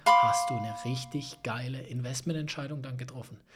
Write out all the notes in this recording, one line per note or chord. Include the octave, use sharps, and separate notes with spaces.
F5 B5 C6 D6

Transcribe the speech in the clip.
hast du eine richtig geile Investmententscheidung dann getroffen.